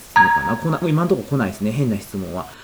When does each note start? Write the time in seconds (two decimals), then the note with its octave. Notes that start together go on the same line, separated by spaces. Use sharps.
0.16 A#5 G#6